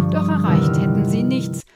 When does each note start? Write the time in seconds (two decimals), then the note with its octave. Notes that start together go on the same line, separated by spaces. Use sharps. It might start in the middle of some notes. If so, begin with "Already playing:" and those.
Already playing: G2 D3 F3 C#6
0.16 D#6
0.46 E2 C3 D#3 G3 E6
0.62 F6